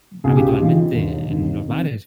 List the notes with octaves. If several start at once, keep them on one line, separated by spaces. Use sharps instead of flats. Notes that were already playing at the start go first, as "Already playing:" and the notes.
C#2 B2 G#4
G4
F4
E1 E2 C#3 E3 D#4
D#2 D3
F1 D#2 D3 D#4
C3 D#3